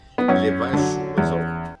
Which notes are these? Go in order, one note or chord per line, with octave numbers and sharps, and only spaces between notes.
B3
F#2 C#4
D3 F#3
E2